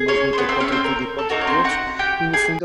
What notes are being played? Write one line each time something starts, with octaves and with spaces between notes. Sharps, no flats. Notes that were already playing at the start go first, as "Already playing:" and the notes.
Already playing: G#4
C#4 C#5
C5
B3 B4
C4 C5
C#4 C#5
C4 C5
A#4
A4
A#3 D#4 F#4 A#4
C#5
C4 C5
F#4 F#5
G4 G5
G#4 G#5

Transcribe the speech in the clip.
mas luta contra tudo e contra todos, e no fundo